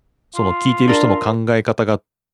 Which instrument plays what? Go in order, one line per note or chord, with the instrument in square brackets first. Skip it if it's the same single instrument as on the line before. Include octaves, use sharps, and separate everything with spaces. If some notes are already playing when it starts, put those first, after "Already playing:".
[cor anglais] F4
[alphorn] D4 [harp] A4 A#4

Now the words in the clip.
その聞いている人の考え方が